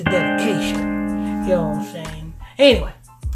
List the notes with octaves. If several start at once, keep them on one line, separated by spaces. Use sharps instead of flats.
G#3 D4 C5 G5